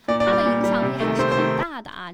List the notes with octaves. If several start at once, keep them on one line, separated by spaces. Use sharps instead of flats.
A#2 D5
D5
G3
D5
A#2
G3
C3
D#3 A3
C3 C5
C5
D#3 A3